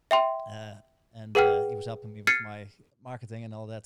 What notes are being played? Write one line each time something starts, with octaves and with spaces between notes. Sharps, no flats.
E5 G5 C6
G#4 B4 F#5 G5 F6
F6 G#6 A6 C7 C#7 D#7